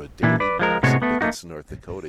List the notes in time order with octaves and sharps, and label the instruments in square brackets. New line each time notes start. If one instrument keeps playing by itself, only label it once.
[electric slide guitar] A#2 E3 D4 E4
B4 D5
F3 G#3 A#4
A2 C3 G#3 B3 F#4 C#5
A3 B3
A3 A#3 D#4 F#4